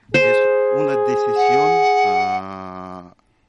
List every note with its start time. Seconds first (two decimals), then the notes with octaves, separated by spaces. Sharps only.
0.14 G#4 C5
1.37 F#5